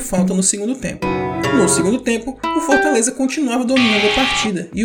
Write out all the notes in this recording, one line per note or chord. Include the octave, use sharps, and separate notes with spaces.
F#3
F#1 B1 B3 E4 F#4 D#7
C#3 G4 F5
E4
G4
C#4 G4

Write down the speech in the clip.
falta no segundo tempo. No segundo tempo, o Fortaleza continuava dominando a partida e